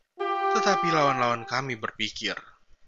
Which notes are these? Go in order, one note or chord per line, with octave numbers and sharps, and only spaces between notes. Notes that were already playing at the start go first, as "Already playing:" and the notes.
F4 G4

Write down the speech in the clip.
tetapi lawan-lawan kami berpikir,